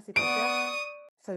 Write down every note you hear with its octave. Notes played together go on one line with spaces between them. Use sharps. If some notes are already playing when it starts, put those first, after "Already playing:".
B3 D5 C#6 D#6 D7